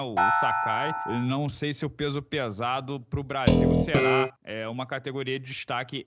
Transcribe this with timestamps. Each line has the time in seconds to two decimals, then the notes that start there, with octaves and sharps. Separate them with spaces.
0.17 F5 G5 A5 A#5 E6 F#6
3.47 E1
3.94 C3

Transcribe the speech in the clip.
O Sakai. Não sei se o peso pesado para o Brasil será é, uma categoria de destaque